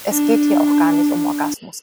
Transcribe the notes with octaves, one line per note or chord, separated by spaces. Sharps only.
D4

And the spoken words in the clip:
Es geht hier auch gar nicht um Orgasmus.